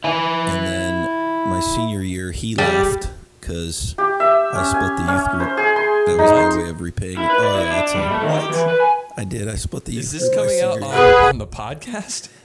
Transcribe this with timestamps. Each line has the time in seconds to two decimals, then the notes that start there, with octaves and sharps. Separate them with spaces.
0.04 E4 G#5
2.58 G3
3.98 G4
4.20 E5
4.55 C#4
4.74 G#5
5.08 C#4
5.40 C5
5.57 G#4
5.76 C6
6.19 D#4
6.36 C6
7.17 E4
7.30 B4
7.43 D5
7.55 E4
7.71 D4
7.95 G3
8.11 A3
8.22 D#3
8.35 G4
8.49 E3
8.68 B4
8.80 G#5
10.19 C5
10.92 G#4 B4 F#5